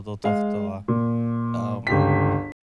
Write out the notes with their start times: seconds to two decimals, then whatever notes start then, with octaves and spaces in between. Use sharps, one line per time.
0.24 G#3 F5
0.88 A#2
1.87 G1 C#2 G4 B6